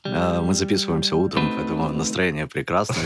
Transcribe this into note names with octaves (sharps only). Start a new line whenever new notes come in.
G3
A3 C4 D#4 F#4 B4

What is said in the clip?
Э, мы записываемся утром, поэтому настроение прекрасное.